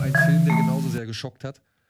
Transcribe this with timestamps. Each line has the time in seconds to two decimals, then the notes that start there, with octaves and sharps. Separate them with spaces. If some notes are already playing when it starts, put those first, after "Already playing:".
Already playing: C#3
0.15 E3
0.50 A3